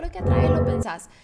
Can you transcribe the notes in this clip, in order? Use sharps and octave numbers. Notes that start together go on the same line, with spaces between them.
F#1 E2